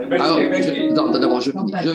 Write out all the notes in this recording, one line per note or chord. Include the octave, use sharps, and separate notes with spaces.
F#4
E4
D#4
C#4
C#4
D#4
E4
F#4
E4
F#4